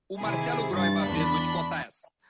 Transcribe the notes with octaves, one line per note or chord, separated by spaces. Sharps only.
C3 D#3 E4 G#4
G2 A6
E2 D4 B5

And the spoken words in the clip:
O Marcelo Groy, uma vez, vou te contar essa.